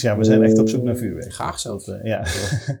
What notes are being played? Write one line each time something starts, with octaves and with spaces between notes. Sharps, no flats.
A2
B2